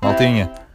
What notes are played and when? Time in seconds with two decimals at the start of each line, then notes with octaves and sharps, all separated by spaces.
0.03 C4
0.06 E4
0.10 G4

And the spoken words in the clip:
maltinha,